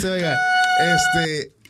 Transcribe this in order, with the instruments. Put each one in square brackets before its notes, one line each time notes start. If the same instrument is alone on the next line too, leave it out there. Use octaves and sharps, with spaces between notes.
[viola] F#5